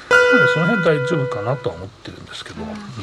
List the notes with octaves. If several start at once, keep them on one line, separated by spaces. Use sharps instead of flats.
B4 F6 F#6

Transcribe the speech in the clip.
なのでその辺大丈夫かなとは思ってるんですけど、うん、